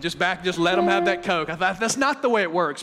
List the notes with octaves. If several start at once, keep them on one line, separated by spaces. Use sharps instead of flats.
F4